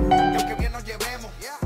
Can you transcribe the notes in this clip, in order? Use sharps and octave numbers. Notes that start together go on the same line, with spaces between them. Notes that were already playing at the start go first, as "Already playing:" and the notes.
Already playing: G2 D3 F#3 C4 F#4
F#5
G5